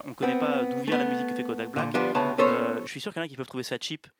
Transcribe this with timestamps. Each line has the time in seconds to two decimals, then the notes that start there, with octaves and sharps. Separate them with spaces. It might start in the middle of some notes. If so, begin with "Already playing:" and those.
0.23 B3 C4
0.88 A3 B3
1.76 A#2 D3
1.94 F3 G3 B3 D4
2.14 D2 C#3 B3 C#4 A5 B5
2.38 B3 C#4 A4 C5 C#5